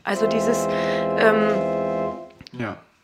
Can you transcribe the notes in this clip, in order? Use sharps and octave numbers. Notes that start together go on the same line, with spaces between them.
E2 G#3 C4 F4 C5 E5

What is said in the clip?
Also dieses... Ähm, ja